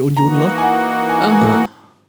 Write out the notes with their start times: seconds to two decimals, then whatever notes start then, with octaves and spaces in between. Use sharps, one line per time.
0.17 E3 A#3 D#4 F#4 A#5
0.58 G#5
0.63 F#5
1.09 G#5
1.21 F#5
1.31 G#5